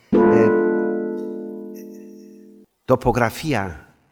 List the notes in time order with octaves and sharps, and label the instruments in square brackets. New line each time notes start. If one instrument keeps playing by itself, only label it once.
[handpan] G#3 B3 D4 F4 A4 B4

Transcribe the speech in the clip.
e, topografia